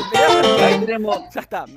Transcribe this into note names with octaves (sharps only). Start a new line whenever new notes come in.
G4 A#4
F4 A4
A3 C4
D#3 G3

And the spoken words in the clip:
Me da vergüenza. Ahí tenemos, Ya está.